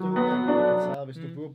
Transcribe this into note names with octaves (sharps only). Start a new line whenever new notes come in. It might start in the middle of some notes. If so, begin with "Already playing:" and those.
Already playing: F#3
B3
D4